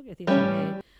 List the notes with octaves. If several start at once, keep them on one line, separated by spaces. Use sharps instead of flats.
E3 G3 A3 C#4 G4